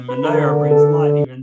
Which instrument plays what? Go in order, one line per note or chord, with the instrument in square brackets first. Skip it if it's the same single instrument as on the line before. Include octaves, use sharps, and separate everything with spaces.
[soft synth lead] B4
[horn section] D3 [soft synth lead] A#4
[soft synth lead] A4